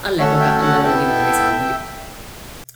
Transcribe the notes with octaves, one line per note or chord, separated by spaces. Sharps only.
A3 C#4 F#4 A4 C#5 E5
E5 G5
F#5 A5
B3 E4 A4 E5 G5